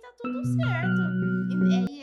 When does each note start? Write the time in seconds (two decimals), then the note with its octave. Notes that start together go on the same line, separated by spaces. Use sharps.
0.24 B3 E6
0.44 B2
0.63 B2 F6
0.83 F#3 F#6
1.03 F#3
1.22 F#3
1.42 F#3
1.61 F#3